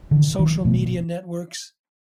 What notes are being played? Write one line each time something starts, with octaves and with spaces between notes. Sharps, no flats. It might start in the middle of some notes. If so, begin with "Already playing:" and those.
D3 E3
D#3 F3
B2 A3 B3